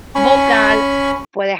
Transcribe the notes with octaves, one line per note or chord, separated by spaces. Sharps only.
C#4 G#5 B5 C#6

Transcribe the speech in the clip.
vocal, puedes